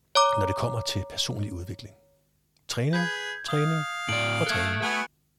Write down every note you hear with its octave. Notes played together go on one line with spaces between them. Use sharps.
C#5 A#5 D6
G#4 B4 B5 G6 G#6
F5 D#6
A2 D5 D7 F#7
A4 E5 F#6 G#6
A3 B3 F#4 G#5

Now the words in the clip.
når det kommer til personlig udvikling. Træning, træning og træning.